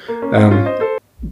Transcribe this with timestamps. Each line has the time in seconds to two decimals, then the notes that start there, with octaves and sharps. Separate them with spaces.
0.08 A#3
0.22 A#3 C#4
0.37 C4 D#4
0.51 C#4 F4
0.66 C5 D#5
0.80 A4 C5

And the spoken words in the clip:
Ähm,